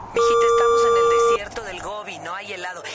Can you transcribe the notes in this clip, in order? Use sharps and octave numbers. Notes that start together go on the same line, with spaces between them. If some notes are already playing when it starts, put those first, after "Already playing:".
A#4 D6